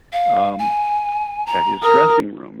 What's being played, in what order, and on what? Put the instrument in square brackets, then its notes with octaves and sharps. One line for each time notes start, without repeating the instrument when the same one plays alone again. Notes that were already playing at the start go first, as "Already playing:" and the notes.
[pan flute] F5
G#5
A#5
[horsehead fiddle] A#4 [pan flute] D#6